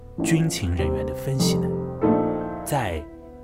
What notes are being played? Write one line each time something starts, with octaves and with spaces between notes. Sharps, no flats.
A1 A2 F3
C3 G3 C4 G4
F1 F2 C3 G3
A#1 A#2 A3 D#4 A4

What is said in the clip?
军情人员的分析呢，在